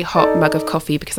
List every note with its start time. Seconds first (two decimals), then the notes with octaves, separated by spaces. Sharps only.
0.16 D5
0.18 A4
0.21 D#4